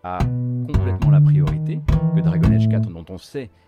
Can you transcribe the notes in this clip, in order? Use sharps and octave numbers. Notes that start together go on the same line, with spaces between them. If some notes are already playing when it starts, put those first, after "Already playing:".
B2
F#2
D3
D#3
D#3 E3
A2 A3